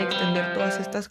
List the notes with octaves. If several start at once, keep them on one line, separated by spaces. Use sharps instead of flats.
B2 F3
C3 G3
F3
G3